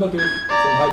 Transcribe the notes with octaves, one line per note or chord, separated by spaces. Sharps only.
G#6
D5 A#5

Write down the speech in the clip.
natürlich vom Mal